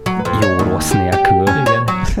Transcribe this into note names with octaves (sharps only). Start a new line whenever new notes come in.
F#3
F2
C#5
D#2
G4
G4
C#4
C#5
F#3